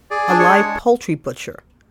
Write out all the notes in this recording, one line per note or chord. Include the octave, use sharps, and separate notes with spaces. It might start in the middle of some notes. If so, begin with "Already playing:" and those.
G#4 D5
D4
C#5
G#3